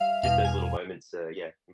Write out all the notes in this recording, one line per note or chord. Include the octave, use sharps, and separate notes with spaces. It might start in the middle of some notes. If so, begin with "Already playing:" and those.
Already playing: G3 E5 F5
E2 B2 G3 F5
G#5